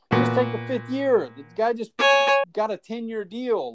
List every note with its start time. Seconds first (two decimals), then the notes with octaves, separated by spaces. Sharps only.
0.11 A#2 B3 F#4
1.99 C#5 G#5